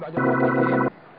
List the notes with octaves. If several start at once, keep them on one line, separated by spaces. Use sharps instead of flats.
C3 A#3 C4 E4 F#4 B4